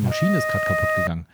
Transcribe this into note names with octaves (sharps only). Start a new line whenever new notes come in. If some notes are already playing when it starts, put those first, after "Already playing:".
D#5